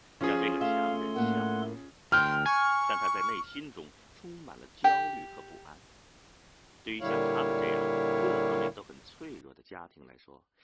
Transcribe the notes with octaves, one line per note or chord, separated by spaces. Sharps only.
F3 C#4 F4 G#4
A3 A4 E5 F5 C6
A2 A#3 F#5
D2 G5 C6 F6
G#5 C#6
G4
A#2 D3 G3 E4 C#5 F5